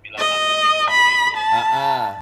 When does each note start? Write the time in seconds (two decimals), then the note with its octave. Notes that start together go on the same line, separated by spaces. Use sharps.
0.18 D#5
0.91 B5
1.37 A5